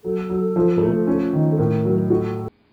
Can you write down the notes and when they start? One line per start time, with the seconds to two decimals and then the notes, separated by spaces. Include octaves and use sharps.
0.04 F#3 A4
0.29 F#3
0.56 F3
0.82 A3
1.07 C#4
1.33 D#3
1.52 A4
1.58 A2 A#4
1.85 F#3
2.10 F#4 A4